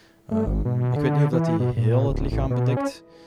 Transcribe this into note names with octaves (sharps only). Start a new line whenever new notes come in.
A3
G#1
B2
D3
E3
B2
A#2
D1
A1
B2
C#4